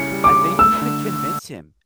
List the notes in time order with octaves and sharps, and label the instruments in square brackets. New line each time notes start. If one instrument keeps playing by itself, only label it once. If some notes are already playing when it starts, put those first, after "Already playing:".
Already playing: [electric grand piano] C#3 G3 C#4 E4 [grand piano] C#7
[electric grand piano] G3
[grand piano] D6
[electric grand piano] C#3
[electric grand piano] A3 [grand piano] E6
[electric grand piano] D3